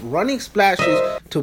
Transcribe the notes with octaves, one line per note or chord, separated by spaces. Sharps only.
A#4 C5 D#5 E5